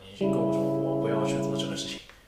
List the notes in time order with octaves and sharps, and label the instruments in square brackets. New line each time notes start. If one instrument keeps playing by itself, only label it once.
[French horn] C#3 [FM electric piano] G3 [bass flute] E4